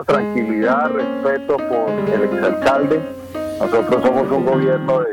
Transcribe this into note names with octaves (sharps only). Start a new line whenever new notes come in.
G#3
C4
A#3
C4
C#4
D#4
D#4
G#3
G3
G#3
C4
F4
D#4
C#4
C4
D#4
F4
D#4
C#4
A#3
G3
F3
D#3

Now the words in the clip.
tranquilidad, respeto por el exalcalde. Nosotros somos un gobierno